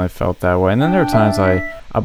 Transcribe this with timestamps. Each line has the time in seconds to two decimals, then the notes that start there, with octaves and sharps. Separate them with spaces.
0.80 D4 G5
1.13 E5
1.45 B6